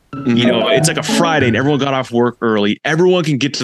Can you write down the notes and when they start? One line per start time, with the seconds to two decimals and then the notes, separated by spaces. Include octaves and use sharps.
0.13 C#3 E6
0.45 F#3 C4 D#5
0.61 E5
0.77 D#3 F#5
1.09 A3 C#4 G#5
1.40 A2 F#6
1.62 F#6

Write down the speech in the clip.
you Mhm. know it's like a friday and everyone got off work early everyone can get to